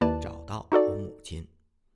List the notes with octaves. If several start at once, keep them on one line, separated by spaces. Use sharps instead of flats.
D#2 E4 B4 D5 A5
D#4 F#4 A4 D5